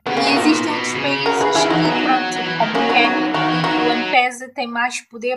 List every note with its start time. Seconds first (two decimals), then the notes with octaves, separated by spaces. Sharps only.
0.06 C#3 B3
0.17 A#3 C#4
0.26 B2 B3 D#4
0.37 A#2 B3 D#4
0.67 B2
0.96 C#3
1.26 F#4 A#4
1.41 G#4 B4
1.55 D#3 E4 G#4
1.70 E3 D#4 F#4
1.85 F#3 B3 D#4
2.37 F#3
2.45 E3
2.60 D#3
2.75 F#3 A#3 C#4
2.89 B3 D#4
3.04 D#4 F#4
3.34 D#3 D#4 F#4
3.49 E3
3.63 F#3 D#4 F#4
3.78 F#3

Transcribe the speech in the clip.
E existem outros países que, pronto, como o Quênia, que o M-Pesa tem mais poder,